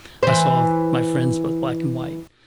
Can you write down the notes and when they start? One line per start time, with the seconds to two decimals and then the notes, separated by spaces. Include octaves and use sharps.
0.23 E3 C5